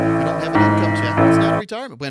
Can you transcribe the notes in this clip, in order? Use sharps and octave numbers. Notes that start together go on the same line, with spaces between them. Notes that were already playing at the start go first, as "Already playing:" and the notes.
Already playing: A1 A2
G#2
A1 A2